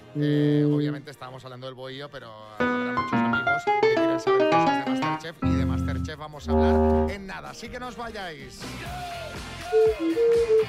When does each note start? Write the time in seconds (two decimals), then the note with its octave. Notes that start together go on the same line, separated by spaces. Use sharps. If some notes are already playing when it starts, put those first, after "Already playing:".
0.16 D3
2.60 B3
2.97 C6
3.13 A#2
3.33 F6
3.47 F5
3.67 G#4
3.83 A4
3.96 E4
4.27 G4
4.39 D#4
4.52 E3
4.66 C#4
4.86 C4
5.02 D#3
5.42 E2 A2 C3 F3 C4 E6
6.43 D#2
9.72 A4
9.99 E4
10.15 A#4
10.48 A4